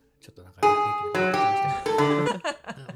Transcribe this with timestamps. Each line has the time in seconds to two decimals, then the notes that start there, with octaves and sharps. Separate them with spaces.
0.63 G#4
1.15 F#3
1.34 G4
1.86 A4
1.98 D3